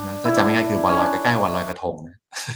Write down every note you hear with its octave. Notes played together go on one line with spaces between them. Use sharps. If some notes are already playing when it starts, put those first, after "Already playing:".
Already playing: D4
E4
D4
C#4
D4